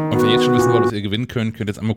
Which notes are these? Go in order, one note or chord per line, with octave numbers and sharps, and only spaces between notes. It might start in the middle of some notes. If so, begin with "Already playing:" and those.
Already playing: D#3
B3 F#4
B3
A#2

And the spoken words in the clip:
Und wenn ihr jetzt schon wissen wollt, was ihr gewinnen könnt, könnt ihr jetzt einmal